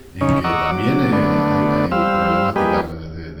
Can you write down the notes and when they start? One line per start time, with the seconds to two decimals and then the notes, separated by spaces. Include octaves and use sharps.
0.21 C#3 C#4 D#4
0.44 D#5 F#5 A#5 C#6 D6 E6
0.71 F#3 D6
1.13 D3 A3 B3 D4
1.91 G3 C5 F5 E6
2.56 G3 A#3 G4 G#4 B4 D#5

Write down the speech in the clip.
en que también eh, hay, hay problemáticas